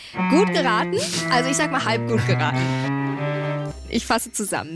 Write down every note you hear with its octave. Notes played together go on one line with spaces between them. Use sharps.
F#3
F3
E3
A#2
B2
C3
C#3
D3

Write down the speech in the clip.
Gut geraten. Also ich sag mal halb gut geraten. Ich fasse zusammen.